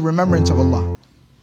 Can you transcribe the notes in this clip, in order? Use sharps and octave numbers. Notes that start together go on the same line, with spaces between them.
F2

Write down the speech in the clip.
remembrance of Allah.